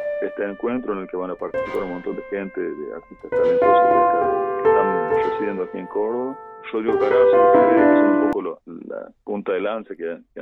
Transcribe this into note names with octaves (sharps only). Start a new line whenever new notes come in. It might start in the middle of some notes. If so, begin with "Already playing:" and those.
Already playing: D5
C5
B4
F4
F4
G4
A4
A4
G4
B4
F4
E4
D4